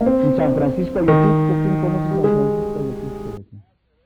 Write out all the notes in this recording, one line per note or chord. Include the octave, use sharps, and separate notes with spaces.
A#3
C4
D#3 D#4
G3 G4
G#3 G#4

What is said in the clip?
en San Francisco Ayotuzco. ¿Quién conoce San Francisco Ayotuzco de aquí?